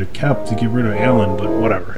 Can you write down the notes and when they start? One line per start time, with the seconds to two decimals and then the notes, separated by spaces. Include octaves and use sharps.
0.20 G#3 D#4
0.44 A#3 D#4 G4
0.67 E3
0.92 F3 F#3 A3 G#4 A4
1.41 F#2 A2 C#3 D#4 E4